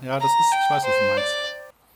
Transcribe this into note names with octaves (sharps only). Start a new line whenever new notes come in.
A#5
G5
C5
D5